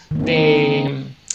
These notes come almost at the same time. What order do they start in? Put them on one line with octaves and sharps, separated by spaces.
D#3 A#3 C4 D#4